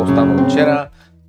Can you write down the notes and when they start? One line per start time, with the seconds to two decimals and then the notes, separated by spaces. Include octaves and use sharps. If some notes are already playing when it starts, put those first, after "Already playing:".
Already playing: F#2
0.08 C#3
0.38 C4